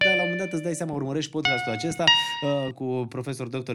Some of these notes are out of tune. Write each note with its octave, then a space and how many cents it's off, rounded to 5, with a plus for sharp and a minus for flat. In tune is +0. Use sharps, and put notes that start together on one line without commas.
D5 +0
F#5 -30
A#5 +20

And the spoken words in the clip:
dar la un moment dat îți dai seama, urmărești podcastul acesta uh, cu profesor dr.